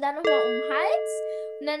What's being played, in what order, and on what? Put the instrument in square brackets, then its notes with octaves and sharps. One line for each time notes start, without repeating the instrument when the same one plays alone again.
[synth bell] A4 D#5